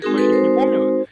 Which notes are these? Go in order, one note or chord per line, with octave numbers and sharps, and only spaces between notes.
G#3 C4 D#4 F#4 G#4 A#4
A4 B4
A#4 C5